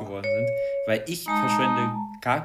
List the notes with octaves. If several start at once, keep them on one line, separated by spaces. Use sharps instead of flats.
C#5
G#3 D#4 A5 A#5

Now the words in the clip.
geworden sind. Weil ich verschwende gar